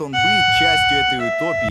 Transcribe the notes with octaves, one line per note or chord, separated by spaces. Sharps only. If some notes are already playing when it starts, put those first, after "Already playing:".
F#5
E5